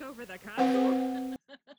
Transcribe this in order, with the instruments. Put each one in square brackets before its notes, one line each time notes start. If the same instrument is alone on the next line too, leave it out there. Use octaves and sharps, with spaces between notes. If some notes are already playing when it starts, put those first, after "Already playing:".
[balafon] C4 B4 C5 F#5